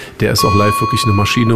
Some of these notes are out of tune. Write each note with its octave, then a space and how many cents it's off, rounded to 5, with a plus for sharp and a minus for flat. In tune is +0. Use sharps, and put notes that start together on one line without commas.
C#6 +5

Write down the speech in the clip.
der ist auch live wirklich eine Maschine.